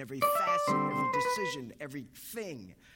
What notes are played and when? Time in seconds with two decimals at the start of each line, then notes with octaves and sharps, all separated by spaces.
0.22 D5
0.35 E5
0.47 D5
0.67 D3 G3 C4 C5
0.91 C5
1.14 B4
1.25 B4
1.36 B4